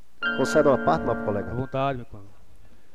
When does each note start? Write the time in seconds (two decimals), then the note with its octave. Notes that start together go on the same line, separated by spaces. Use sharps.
0.23 A2 D3 A#3 F6 G6